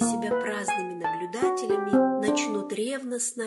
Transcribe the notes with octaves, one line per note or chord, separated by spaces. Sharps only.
A#3
B4
G#5
A5
F#4
G4
C4
D4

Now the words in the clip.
себя праздными наблюдателями, начнут ревностно